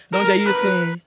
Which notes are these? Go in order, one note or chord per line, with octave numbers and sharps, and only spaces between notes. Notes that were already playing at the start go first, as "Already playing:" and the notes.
A#4
B4